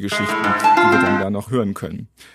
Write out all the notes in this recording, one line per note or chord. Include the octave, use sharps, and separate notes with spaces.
G#3
A2
G#2
A5
F4
C4
G#3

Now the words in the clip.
Geschichten, die wir dann da noch hören können.